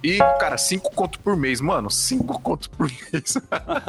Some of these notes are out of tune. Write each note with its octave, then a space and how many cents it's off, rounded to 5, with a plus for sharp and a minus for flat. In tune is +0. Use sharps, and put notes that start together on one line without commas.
C#5 -5 F5 -20 G#5 +0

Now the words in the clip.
E, cara, 5 conto por mês, mano. 5 conto por mês.